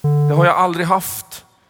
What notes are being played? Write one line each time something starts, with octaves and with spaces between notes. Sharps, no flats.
D3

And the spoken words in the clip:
Det har jag aldrig haft